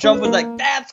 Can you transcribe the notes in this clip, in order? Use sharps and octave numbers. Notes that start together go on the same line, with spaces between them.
C#4
B4
A#3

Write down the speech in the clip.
Trump was like, "That's